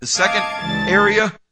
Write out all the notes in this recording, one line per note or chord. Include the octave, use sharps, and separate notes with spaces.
D#5 F5 A5 D6 G#6
C#2 G2 E3 A5 A6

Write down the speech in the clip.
The second area